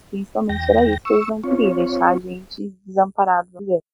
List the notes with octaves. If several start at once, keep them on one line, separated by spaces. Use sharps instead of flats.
E2 G5 A#6
C#6 E6
C4 F4 C#5